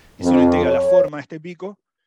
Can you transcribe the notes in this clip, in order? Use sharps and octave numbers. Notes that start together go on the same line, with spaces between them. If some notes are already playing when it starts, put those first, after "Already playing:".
F2
C#5